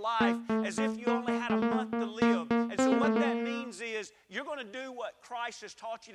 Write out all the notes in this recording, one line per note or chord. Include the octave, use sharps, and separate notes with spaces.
A#3
A3
A3
A#3
A#3
A3
A#3
A3
A#3
A#3
A#3
C4
A#3
A3
A#3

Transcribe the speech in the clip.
life as if you only had a month to live? And so, what that means is you're going to do what Christ has taught you